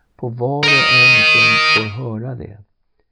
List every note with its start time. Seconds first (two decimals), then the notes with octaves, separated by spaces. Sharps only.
0.63 A#4 D#5